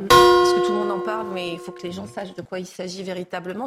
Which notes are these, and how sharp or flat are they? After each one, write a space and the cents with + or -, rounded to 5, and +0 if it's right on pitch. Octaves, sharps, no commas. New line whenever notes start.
F4 +35 B4 -25